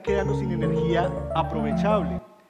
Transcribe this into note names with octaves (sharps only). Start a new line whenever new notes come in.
C#2 A#4
A4
C#3 A#4
A3
E3 C#5
C#2 A#4
A#4
C#3
C#5
D2 D5
E5
D3
G5
A3 F5
F3 E5
D2 C#5